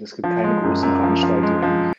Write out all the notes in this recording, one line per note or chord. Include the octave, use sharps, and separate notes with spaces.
F3
G#3
F#2
F#2
F3
F3
G#3
F3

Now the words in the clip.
Es gibt keine großen Veranstaltungen.